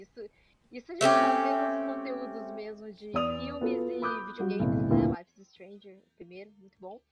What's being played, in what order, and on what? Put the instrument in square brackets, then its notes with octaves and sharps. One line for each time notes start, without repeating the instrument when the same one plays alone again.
[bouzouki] A3 C4 C#4 G4
[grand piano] E2 D5 D#6 F7
B3 F4 F#4 A4 B4
B5 D6 D#6 F#6 G6
F#3 G3 F#4
B1 F2 A2 C#3
F1 D2 A#2 A3 B3 E4